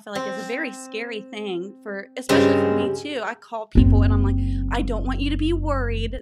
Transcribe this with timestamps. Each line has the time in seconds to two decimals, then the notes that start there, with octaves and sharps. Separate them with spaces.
0.15 C4
2.29 G2 C#3 G#3 C4
3.75 F#1 C4